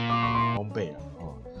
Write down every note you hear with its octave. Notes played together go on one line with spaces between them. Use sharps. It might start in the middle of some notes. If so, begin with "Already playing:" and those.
Already playing: A#2
D6
C#6
C6